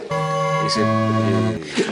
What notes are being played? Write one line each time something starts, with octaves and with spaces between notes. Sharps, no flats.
D#3 C#5 B5 C7
A2 A3